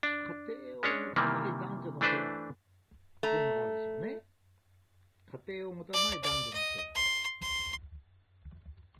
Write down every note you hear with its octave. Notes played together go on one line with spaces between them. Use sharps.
D4
G#3 C#4 D4 C#5
C3 D#3 E3 G3 A#3
E3 A3 D4 B4 C5
A3 A#5
D5
D5
D#5
C6
C6